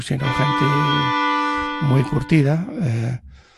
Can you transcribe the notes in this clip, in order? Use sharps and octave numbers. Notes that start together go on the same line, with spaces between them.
D4 B4